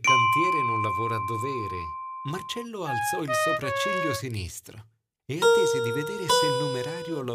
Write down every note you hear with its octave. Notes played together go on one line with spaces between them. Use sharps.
C6 D7
G#5
D#5
C#5
A#4
B4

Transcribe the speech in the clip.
cantiere non lavora a dovere. Marcello alzò il sopracciglio sinistro e attese di vedere se il numerario lo